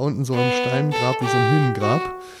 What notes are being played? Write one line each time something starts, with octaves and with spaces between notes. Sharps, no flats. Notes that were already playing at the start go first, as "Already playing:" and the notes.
B3
A4
G4
F#4